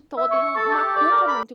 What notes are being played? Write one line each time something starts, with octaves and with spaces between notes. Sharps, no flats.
E5
C#6
A4
G4
D5
A#4
B5